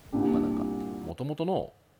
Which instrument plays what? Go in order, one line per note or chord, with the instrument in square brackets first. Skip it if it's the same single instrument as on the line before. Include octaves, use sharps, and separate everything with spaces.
[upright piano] C2 A#2 G3 D4 G4